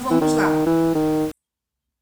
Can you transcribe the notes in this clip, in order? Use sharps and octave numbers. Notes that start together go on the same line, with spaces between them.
E3
D#3
E3
D#3